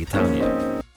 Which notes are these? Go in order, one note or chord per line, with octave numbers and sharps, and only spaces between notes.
G#2 F3 A#3 C#4
C4 D#4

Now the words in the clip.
Italije.